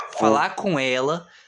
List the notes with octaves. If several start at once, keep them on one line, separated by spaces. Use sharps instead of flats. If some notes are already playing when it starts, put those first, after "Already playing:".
A2